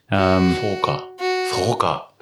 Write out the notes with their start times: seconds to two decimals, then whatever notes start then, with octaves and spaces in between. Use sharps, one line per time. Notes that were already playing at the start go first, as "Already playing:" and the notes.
0.16 F#4
1.20 F#4